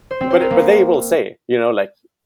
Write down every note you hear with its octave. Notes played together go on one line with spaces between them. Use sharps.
C5
C4
C5
A#4
A#3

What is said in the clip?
but but they will say, you know, like